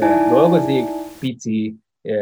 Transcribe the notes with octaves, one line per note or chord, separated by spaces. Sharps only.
D#4 E4 D5 G#5 A5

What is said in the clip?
dolgozik, pici,